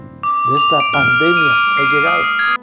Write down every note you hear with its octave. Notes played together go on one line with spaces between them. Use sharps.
D6
F7
D7
F6
D#7
C7
D#6
D#6
G#6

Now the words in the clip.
de esta pandemia que ha llegado,